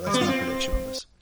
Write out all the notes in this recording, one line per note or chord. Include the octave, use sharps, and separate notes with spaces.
G3
B3
F4
C4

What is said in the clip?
That's my prediction on this.